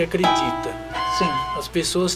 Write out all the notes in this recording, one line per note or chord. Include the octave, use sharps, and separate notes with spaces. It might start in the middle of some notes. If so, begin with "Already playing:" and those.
D#4 E4 G5 G#5
F#5 C6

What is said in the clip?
acredita. Sim. As pessoas